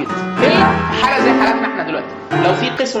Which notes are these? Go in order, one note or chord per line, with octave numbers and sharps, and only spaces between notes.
F#3 D#6
C3 D#3 E3 A3 A#3
E2 G2 E3
A3
A3 C4 C#4 G4 A4
D3 D#3 F4 G#4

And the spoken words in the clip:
جدا. إلا في حالة زي حالاتنا إحنا دلوقتي. لو في قسم